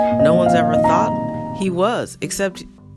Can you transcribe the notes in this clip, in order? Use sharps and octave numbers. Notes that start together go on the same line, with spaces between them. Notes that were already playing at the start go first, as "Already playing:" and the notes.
Already playing: A#3 D#5 G#5
A#2
D#5
F3
F5
A#2
D#3 D#5
A#5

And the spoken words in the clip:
no one's ever thought he was except